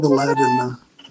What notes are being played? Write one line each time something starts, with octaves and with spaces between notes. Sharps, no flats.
C5
F5
A#4
A5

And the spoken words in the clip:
the lead and the